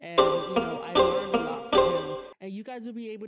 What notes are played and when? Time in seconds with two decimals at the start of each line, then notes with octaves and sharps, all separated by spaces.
0.18 D4 G4 C5
0.56 A#3
0.96 D4 G4 C5
1.34 A#3
1.73 D4 G4 C5